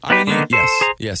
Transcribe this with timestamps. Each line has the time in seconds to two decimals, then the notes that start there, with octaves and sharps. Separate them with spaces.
0.10 B3 D#4 G4 B4
0.27 D3 D#3 A#3 B3 D#4
0.53 A4 C5
0.81 G#4 C5 A#5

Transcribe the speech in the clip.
I mean, you yes, yes.